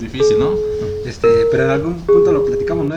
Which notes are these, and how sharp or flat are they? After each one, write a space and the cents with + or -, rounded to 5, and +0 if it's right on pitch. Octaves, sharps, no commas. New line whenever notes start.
G#4 +45
A#4 -10
G#4 -30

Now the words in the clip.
difícil, ¿no? Este, pero en algún punto lo platicamos, ¿no?